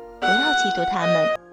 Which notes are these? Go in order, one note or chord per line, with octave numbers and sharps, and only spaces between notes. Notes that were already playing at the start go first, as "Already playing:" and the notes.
F#5
D#5